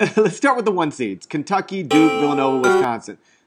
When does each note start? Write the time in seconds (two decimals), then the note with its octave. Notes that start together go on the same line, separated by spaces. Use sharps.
1.91 C4 A4 D7
2.64 G3 F#4 F6